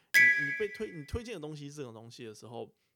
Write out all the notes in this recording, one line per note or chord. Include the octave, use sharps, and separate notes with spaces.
G#6 B6 C#7 D7